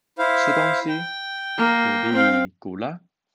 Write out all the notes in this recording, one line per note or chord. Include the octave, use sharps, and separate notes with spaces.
E4 C5 F5
G5
A#3
C4 F5